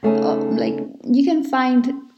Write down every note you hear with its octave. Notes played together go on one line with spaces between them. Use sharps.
C#3 A3 C#4 D#4